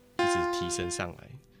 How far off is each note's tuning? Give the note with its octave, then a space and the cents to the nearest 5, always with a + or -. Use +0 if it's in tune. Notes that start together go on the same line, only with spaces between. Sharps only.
F4 +0 G5 +0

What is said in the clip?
一直提升上来。